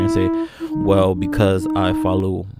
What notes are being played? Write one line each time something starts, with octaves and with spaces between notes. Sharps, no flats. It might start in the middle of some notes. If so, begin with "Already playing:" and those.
Already playing: E4
E4
D#4
D4
D#4